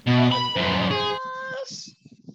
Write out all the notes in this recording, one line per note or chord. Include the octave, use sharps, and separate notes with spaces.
B2
B5
F#2 F3
G#4